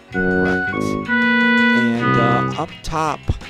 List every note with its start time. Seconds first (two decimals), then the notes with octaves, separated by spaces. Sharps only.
0.14 F#2 F#5
0.72 G#1 C#6
1.08 A#3 B4
2.00 C2 B3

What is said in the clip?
Records. And uh, up top,